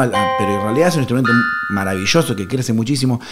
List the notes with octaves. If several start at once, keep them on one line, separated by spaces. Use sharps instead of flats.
C5 G5 C6 A#6
D#6 F6 F#6 A6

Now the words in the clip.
A pero en realidad es un instrumento maravilloso que crece muchísimo.